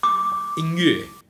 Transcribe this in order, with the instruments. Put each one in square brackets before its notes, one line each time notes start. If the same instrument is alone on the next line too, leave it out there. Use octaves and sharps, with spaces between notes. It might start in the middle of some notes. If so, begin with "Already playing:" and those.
[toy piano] D6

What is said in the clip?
音乐